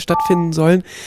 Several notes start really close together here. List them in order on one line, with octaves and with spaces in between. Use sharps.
D6 A5 G#5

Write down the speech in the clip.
stattfinden sollen,